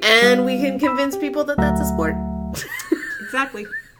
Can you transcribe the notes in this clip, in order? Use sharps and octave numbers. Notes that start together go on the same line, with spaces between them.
G3 F5
B5 E6
G4
D2 F#3 A3 E5 F#5 A#5